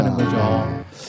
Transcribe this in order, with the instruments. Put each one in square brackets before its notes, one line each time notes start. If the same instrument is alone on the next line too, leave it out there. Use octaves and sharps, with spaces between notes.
[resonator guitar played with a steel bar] C#3 G3 C#4 F4 A4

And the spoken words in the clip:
된다는 거죠. 네.